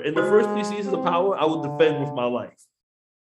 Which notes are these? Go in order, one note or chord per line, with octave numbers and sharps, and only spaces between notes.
G#3 F#4 C5 D#6
C4
D3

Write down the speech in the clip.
In the first three seasons of Power, I would defend with my life.